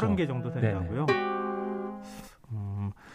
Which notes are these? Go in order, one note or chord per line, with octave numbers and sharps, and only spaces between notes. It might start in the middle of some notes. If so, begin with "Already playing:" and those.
E3
G#3 C4 F#4 G4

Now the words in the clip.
서른 개 정도 된다고요? 음,